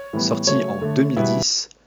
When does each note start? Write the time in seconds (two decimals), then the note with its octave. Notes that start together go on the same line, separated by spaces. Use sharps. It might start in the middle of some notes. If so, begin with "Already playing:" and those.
Already playing: C#5
0.13 A2 E3 G3 B3
0.47 C#3 F#3 A3 C#5
0.81 D3 A3
1.17 B2 G3 B3 E4